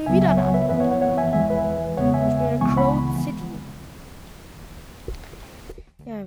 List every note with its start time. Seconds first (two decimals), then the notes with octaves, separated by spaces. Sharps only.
0.05 C#2 C#3 F#3 B3 E5 G#5
0.21 E5 G#5
0.37 C#5 F#5
0.54 B4 E5
0.69 F#2 E3 B3 B4 E5
0.80 C#5 F#5
0.91 C#5 F#5
1.01 C#5 F#5
1.17 E5 G#5
1.33 E2 E3 G#3 E5 G#5
1.49 B4 E5
1.97 E2 C#3 G#3 B3 C#5 F#5
2.14 E5 G#5
2.61 C#2 C#3 E3 G#3 B3 G#5 C#6
2.77 F#5 B5